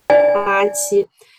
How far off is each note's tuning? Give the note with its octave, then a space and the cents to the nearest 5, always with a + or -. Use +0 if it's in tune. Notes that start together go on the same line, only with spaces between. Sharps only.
D5 +0 G#5 +0